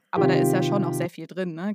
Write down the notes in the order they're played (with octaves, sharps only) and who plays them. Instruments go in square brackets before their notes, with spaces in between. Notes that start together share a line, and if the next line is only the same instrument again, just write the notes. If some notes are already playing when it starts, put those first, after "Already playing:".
[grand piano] C3 D#3 F4 G4